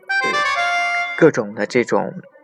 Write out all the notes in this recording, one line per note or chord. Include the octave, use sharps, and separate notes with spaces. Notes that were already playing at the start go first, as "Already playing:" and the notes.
G5
C5
D5
C#5
F5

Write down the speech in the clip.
呃各种的这种